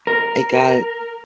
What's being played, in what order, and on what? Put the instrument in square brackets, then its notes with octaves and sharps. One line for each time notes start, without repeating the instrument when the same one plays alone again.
[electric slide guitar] A#4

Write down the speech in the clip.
egal